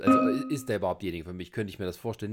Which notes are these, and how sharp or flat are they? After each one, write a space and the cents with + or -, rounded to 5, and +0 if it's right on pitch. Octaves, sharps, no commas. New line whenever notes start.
C4 +0 D#5 +0 D#6 +25